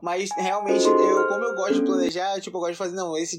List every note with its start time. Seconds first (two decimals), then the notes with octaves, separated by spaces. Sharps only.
0.31 G#5
0.68 C#4 F4 F#4 A4 C5 D#5
0.84 D#4 G#4 A4 D#5 C6
1.13 G4 C5 F6
1.70 B3 C#4 D4 A4